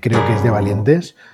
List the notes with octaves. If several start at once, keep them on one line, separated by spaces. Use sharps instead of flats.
C2 F#2 G3 G#4 A#4